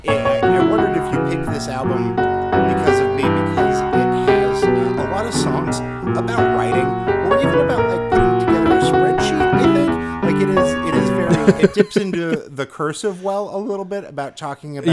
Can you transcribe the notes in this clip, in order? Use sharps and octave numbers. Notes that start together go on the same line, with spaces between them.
A#1 C#5
C#5
A#2 F#3 F#4
E4
C#2 F#4
C#3 E3
A#1
A#2 F#3
F#1 F#4
F#2 E3 G3 F#4
G1 G4
G2 E3
C#2 F#4
B2 F#3 F#4
C#2 G4
B2 F#3 G4
F#1
E2 D3 F#3
B1
A#2 F#3
A#1 F#4
A#2 F#3 F#4
F#1 G4
C#5
F#2 C#3 E3
B4
A#1 A#4
A#2 F#3 F#4
D2 E4
E4
F#4
C#3 E3
F#4
C#2 F#4
F#4
C#3 G3
E4
E2
D3 G3
E2 C#5
B2 G3
D2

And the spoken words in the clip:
it I, I wondered if you picked this album because of me because it has uh, a lot of songs about writing or even about like putting together a spreadsheet i think like it is it is very it dips into the cursive well a little bit about talking about